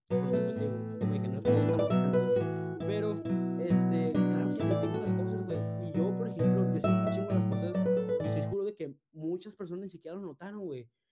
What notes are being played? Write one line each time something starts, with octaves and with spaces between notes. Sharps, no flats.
B2 F#3 B3
A3
A2 E3
A2 F#3
A2 E3 B3
D4
B4
D5
B2 F#3 E5
B4
A2 E3 F#4
A2 E3 E4
B2 F#3 E4
B2 F#3
B2 F#3 D4
A2 E3 E4
D5
A4
F#4
A2 F#3
A2 E3 D5
B2 F#3
B2 F#3
A2 F#3 E5
E5
A2 F#3
D5
A2 F#3 D5
B4
A4
B4
A2 E3 D5